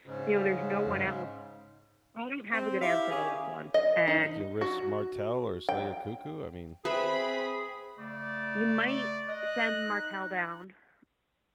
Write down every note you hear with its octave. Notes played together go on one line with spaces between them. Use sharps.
G#2 C#3
C4
E4 G4 E5 F5
D#3 C#4 G4 G#4
D#5
D#4
F#4
G5
C4 G#4 B4 E5 B5
C#3 A3 D5
D5
D#5 F#6
D#4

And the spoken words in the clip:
You know, there's no right. one else. I don't have a good answer to this one. And you risk Martel or Slater Koekkoek. I mean, you might send Martel down.